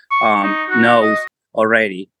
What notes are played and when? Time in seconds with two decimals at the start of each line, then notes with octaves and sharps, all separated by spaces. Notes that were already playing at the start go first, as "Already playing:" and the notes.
0.11 C#6
0.42 D#4
0.70 F#4
1.01 D#5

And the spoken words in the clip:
um, knows already.